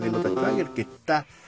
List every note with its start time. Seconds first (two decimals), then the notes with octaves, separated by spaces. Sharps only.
0.01 F3
0.13 F3
0.24 F#2
0.36 C3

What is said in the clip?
de Lota Schwager, que está